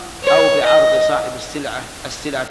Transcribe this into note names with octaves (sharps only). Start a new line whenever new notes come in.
C#5
D#5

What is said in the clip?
أو بعرض صاحب السلعة السلعة